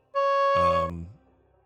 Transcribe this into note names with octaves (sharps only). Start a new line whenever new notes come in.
C#5